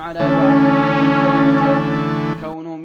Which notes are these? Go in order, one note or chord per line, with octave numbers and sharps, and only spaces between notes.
D3 E3 A3 C#4